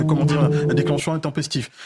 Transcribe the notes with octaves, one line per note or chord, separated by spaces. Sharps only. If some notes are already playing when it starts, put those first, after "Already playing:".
Already playing: D#3
D3
D3
F3